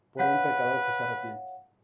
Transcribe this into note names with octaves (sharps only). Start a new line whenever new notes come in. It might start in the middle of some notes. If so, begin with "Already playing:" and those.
B4 C#5 F5 F#5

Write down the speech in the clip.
por un pecador que se arrepiente.